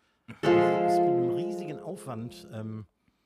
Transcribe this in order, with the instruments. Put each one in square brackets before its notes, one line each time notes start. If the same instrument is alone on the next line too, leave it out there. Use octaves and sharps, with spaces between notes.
[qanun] F3 G#3 A4